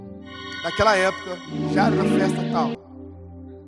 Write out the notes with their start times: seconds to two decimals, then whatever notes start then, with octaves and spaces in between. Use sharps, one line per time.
0.19 C6 C#6 F#6 A#6
1.44 D#3 G#3 A#3 D4 F#4
2.23 A#3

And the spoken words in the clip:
daquela época. Jairo na festa tal.